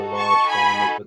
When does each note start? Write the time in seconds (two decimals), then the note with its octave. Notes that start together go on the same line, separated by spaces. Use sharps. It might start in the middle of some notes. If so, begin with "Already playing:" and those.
Already playing: D#4 F#4 A4
0.17 A5 C#6
0.47 G#5 B5